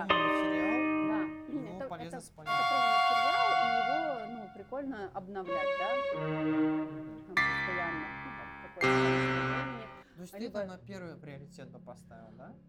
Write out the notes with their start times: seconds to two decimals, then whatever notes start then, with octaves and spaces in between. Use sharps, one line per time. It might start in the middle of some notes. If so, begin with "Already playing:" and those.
0.10 D#4 G4 D5 C6 D#6
2.48 F5 F#5 C#6
5.49 C#5
6.18 D#3
7.37 C#2 D6 A6 B6 C7
8.81 B1 C3 G4 C7